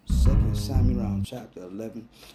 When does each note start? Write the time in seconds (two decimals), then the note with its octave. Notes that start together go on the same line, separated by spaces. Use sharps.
0.10 C2
0.25 G#2
0.75 G2